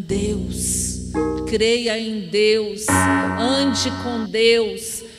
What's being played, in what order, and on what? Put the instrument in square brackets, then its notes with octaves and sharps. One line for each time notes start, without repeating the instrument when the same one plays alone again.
[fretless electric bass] B1 F2
[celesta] D#4 G4 A#4
[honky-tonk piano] F#2
F#2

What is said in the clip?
Deus, creia em Deus, ande com Deus.